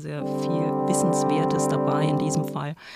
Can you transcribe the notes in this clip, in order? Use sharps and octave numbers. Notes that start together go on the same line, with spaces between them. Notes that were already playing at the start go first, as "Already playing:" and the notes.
D3 G3 C4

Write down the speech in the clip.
sehr viel Wissenswertes dabei. In diesem Fall